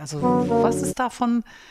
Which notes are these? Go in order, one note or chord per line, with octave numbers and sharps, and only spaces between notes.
F#2 D3 F#3 B3 B4
A#3 A#4